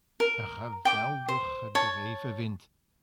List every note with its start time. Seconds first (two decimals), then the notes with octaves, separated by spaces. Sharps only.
0.20 A#4
0.85 G5 D6
1.28 C5
1.75 C#5 A5